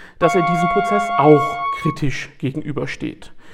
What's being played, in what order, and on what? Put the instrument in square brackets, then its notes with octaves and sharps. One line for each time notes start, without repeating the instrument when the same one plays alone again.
[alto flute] F5 [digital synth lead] C#6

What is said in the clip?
dass er diesem Prozess auch kritisch gegenübersteht,